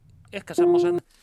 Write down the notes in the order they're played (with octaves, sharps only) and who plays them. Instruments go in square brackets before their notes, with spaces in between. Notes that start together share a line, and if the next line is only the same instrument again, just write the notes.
[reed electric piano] F4